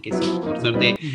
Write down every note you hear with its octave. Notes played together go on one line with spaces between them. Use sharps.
F#3 B3 E4
F3
A#3 D#4
A#2
G3 B3 D#4